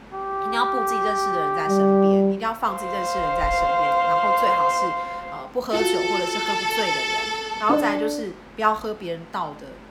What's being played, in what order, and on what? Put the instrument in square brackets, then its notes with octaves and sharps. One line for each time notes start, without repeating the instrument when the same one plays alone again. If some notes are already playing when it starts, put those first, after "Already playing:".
[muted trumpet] G4
[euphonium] G3
[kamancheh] C5 F5
[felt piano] F4 F#4 [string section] A4
[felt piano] D4 D5